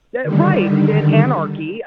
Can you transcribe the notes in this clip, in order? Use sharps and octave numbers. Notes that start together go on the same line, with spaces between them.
D3 D#3 G3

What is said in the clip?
Uh, right, anarchy.